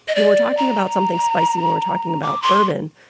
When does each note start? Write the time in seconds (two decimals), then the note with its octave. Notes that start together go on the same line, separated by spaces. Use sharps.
0.08 D#5
0.15 D5
0.57 A#5
2.22 D6
2.42 C6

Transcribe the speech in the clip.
When we're talking about something spicy, when we're talking about bourbon,